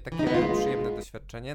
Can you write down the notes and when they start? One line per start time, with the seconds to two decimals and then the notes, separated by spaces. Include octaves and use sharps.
0.12 E3
0.19 D#4
0.27 B3
0.34 F4
0.42 G#3